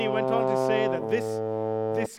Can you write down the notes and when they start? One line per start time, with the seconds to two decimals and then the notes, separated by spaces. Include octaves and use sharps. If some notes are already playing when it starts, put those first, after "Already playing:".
Already playing: C3
0.99 A2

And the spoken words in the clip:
he went on to say that this, this